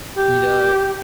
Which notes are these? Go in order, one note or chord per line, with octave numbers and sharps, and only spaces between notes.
G4